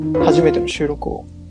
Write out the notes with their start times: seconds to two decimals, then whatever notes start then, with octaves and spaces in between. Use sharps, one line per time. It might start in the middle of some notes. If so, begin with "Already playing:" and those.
Already playing: D#3
0.14 B4
0.20 F4